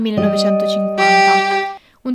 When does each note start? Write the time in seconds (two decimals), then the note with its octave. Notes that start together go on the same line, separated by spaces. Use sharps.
0.17 G3 D#5
0.98 G4